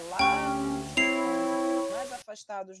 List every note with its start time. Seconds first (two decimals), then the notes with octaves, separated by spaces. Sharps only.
0.19 D2 C#4 G4 G5 C#6
0.97 C4 E4 C#5 C7 F7